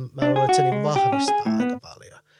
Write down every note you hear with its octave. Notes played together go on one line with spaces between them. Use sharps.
D4
G#4
F#4
G#3
G4
C#4
G#4
A2
B3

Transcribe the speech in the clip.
Mä luulen, että se niin kuin vahvistaa aika paljon.